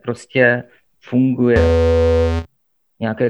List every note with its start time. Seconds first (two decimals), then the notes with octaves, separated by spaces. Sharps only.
1.56 E2 B4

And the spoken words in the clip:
prostě funguje nějaké